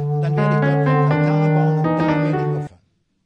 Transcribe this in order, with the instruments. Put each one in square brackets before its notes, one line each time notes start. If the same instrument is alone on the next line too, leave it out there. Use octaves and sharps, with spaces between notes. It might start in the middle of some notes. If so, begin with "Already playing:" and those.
Already playing: [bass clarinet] D3
[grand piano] G#3
C#4
C4
[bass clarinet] D#3 [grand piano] D4
[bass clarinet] E3 [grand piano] D#4
[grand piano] D#4
[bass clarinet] D#3 [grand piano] D4
[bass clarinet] D3 [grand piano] F#4